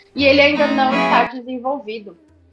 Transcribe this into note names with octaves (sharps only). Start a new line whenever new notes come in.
F2
A3 C4 D#4
F#3 A#3 B3 C#4 E4 G#4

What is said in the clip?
E ele ainda não está desenvolvido.